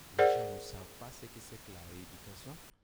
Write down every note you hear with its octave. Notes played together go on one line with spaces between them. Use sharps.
G#4 A#4 C5 D5 F#5